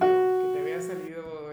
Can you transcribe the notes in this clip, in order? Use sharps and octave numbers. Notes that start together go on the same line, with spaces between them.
F#4